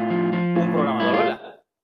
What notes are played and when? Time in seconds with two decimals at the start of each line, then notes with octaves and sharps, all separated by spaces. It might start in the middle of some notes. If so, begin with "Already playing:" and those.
Already playing: A2 F4
0.10 F3
0.33 F3
0.55 A2
0.77 A2
1.00 G2 E4
1.14 F4